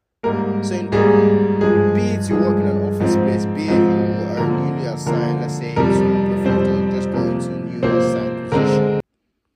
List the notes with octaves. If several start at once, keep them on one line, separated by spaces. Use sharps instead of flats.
G#2 G3 A#3 A#4
G#2 G3 A#3 G#4
G2 F3 G#3 G#4
G2 F3 G#3 G#4
G#2 F3 C4
G#2 F3 C4
D3 F3 A#3 A#4
D3 F3 A#3 A#4
F2 C3 G3 A#4
F2 C3 G3 C4 C5
C3 F3 A#3 A#4
C3 F3 A#3 C4 C5
D3 G#3 C4 A#4